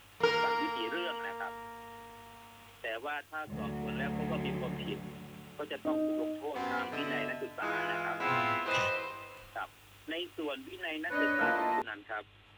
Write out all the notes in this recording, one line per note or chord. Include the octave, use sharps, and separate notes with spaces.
A#3 A#4
D2 F#3
D#4
F#2 B3 C4 F#4 G4 F#5
B2 D3 D#5 E5
E3 G#3 F4
G#3 B3 C4 E4 F4
E3 G4 B4 C5 D#5 C6
D4 B4 C#5 D#5
A#3 E4 F4 A4 D#5 A5